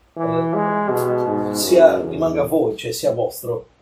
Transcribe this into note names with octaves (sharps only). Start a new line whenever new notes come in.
E3
G#3
B2
G#2
F#2
E2